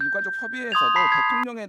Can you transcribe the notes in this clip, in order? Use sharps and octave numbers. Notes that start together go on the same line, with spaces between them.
G6
C6 D#6 G#6 F7
A5 B5 B6 C7
G#6